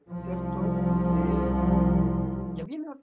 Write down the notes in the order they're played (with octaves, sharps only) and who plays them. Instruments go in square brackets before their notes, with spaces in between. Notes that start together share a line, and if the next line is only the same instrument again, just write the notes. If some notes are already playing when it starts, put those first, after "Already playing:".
[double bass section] C2 F3